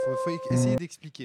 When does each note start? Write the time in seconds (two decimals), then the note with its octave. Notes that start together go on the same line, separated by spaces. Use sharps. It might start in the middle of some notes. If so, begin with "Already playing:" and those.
Already playing: C5
0.50 B2